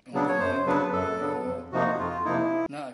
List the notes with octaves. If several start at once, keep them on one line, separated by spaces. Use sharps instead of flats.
C#3 F#3 B3 D4
C#5
F#2 C5
C#3 F#3 B3 D4 B4
F#2 A4
C#3 F#3 B3 D4
F2
C3 F3 A#3 D#4 F#4
F2 F4
C3 F3 A#3 D#4 E4